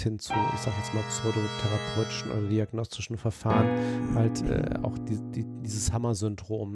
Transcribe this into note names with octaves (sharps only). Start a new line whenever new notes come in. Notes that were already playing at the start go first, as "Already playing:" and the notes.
B2 G#3 A#3 E5 G5 A#5
A#2 B3 D4 G#4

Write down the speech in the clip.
hin zu, ich sage jetzt mal, pseudotherapeutischen oder diagnostischen Verfahren, halt äh, auch die, die, dieses Hammer-Syndrom,